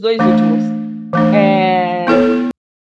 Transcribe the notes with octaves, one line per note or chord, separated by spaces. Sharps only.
E3 A3 D4
E3 A3 D4
B3 E4 A4 C#5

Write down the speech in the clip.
dois últimos. é,